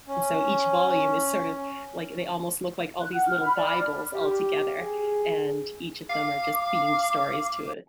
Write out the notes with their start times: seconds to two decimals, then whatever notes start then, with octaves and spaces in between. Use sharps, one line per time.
0.08 C#4
3.01 F#6
3.13 F#5
3.27 F6
3.43 B5
3.57 D5
3.72 F6
4.14 G4
4.81 G#4
6.10 F5 D6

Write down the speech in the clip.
and so each volume is sort of like they almost look like all these little Bibles all together, and each of them are just themed stories to a